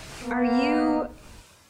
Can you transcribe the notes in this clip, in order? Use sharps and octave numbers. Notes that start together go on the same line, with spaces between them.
A#3 B3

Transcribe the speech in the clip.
Are you